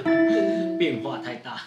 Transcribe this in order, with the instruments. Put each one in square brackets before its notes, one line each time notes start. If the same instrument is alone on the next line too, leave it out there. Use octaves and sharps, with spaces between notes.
[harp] E4 A6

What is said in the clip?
对对对，变化太大。